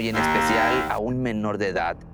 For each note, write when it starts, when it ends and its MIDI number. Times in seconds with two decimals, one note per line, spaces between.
0.14 0.85 39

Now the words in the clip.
y en especial a un menor de edad.